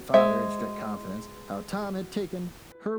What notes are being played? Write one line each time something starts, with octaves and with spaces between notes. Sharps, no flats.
G#3 C5 E5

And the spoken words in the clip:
father in strict confidence how Tom had taken her